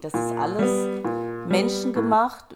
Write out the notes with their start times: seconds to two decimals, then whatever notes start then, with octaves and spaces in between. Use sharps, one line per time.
0.14 A#2
0.59 G3 B3
1.05 A#2
1.51 G3 B3
1.96 A2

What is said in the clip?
Das ist alles menschengemacht.